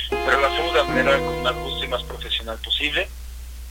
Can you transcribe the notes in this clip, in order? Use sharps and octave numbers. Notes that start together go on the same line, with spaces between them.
F4 G#4
D#3 B3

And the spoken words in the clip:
pero lo hacemos de la manera con más gusto y más profesional posible.